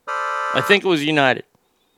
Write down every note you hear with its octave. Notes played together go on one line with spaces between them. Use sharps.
A4 C5 D5 B5 D#6 F6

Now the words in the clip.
I think it was United,